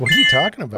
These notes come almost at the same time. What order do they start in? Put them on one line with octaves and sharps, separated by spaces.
C7 A6 F#7